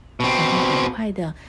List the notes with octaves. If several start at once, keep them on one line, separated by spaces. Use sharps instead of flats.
B2 C4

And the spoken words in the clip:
然后很快的，